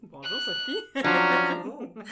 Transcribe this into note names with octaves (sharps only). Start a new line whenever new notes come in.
F#6
F3 F#3 C#4 D4 A#5